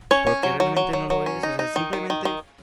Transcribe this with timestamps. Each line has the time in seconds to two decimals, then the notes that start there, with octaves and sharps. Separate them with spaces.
0.11 C#4 C#5
0.27 C#4
0.43 F#3
0.60 F#3
0.77 F#3
0.93 F#3
1.10 F#3
1.26 C#4
1.43 D#4
1.59 D#4
1.76 D#3
1.93 D#3
2.10 D#3
2.25 D#3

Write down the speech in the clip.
porque realmente no lo es, o sea, simplemente